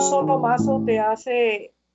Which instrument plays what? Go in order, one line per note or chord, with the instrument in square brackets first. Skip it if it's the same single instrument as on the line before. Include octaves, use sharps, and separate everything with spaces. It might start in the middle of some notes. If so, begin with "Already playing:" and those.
Already playing: [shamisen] C#3 C#4 [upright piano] F#3
[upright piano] D#3
A1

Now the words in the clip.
solo mazo te hace